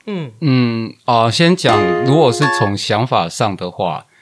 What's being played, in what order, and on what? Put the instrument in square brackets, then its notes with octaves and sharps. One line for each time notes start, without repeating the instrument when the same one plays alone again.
[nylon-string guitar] F4 G#4 [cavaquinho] D#5
[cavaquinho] C#5 A5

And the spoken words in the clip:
嗯嗯啊、先讲，如果是从想法上的话，